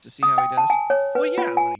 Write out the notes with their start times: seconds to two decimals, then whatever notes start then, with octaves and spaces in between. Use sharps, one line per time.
0.23 D#6
0.38 G5
0.57 A5
0.70 G#5
0.90 C#5
1.15 B4
1.38 F4
1.57 G#5